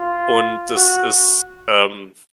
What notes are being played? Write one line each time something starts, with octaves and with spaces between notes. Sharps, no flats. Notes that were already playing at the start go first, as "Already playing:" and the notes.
Already playing: F4
F#4